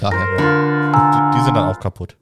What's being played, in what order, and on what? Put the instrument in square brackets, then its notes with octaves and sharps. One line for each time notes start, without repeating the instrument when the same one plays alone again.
[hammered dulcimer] A#4 C5 [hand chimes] A#6
[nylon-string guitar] D3 [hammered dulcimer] F4 B4
[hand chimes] G#5 A#5 E6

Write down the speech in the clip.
daher Ja. Die, die sind dann auch kaputt.